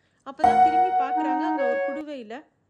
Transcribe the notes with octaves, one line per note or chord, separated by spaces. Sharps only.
A#4 F#5
D#4
C#5